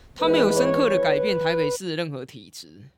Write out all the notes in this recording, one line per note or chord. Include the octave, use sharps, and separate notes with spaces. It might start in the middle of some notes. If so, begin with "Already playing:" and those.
G#2 E3 B3 B4
C#5
B4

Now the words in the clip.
他没有深刻的改变台北市的任何体制。